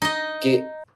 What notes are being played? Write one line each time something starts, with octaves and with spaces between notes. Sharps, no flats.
D#4 D#5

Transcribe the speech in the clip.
Que